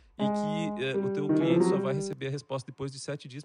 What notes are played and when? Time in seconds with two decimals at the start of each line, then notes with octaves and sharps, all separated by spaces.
0.19 G#3
0.94 G3
1.29 D#3
1.40 E3
1.50 F3
1.60 F#3
1.70 G3